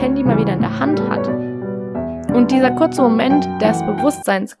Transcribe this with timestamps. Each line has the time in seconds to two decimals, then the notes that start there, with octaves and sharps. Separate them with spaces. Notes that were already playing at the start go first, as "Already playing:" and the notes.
Already playing: D2 C#5
0.25 C#3 E3 G3
0.60 A2
0.87 G4
0.93 G3 B3 A4
1.07 B4
1.17 C#5
1.27 B2 D5
1.61 G3 B3
1.95 E2 E5
2.28 D3 G3 B3 D5
2.51 G5
2.62 B2 F#5
2.97 G3 B3 G5
3.30 F#2 G5
3.64 E3 A3 F#5
3.98 G5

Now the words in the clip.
Handy mal wieder in der Hand hat und dieser kurze Moment des Bewusstseins